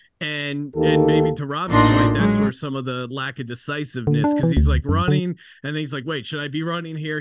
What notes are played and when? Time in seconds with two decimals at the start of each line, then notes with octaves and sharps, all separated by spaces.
0.76 D2 D#3 A#3 G4 A4
1.69 A1 A#2 D4 D#4 C6 A#6
2.17 F#3 G#3
4.07 D3
4.24 D4
4.43 E3
4.57 D2
4.89 F#2
5.08 D3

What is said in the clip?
And and maybe to Rob's point, that's where some of the lack of decisiveness, because he's like running and he's like, wait, should I be running here?